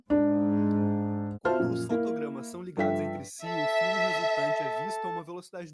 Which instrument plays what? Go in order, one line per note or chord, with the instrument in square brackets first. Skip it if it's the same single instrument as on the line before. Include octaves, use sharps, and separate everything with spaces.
[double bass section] G#2 [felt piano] D4
[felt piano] F4 F#4 C5 E5 A5 F6
F#2 A#2 F3
A#3 E4 A#4
G2 F3 A4 E5 G5 B6
[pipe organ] A4 A5 [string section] E5